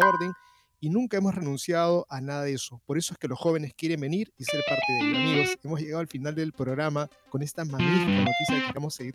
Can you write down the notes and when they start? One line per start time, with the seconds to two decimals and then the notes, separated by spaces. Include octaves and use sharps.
0.01 B5 C6 F#6 G6
4.49 D5
4.68 E5
4.83 G#5
5.01 D4
5.14 C4
5.34 F#4
7.80 F3
8.07 G2
8.27 F5
8.50 C4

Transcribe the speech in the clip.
orden y nunca hemos renunciado a nada de eso. Por eso es que los jóvenes quieren venir y ser parte de ello. Amigos, hemos llegado al final del programa con esta magnífica noticia que vamos a seguir